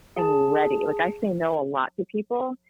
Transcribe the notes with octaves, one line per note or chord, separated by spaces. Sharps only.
G#4 A5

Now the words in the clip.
and ready. Like I say no a lot to people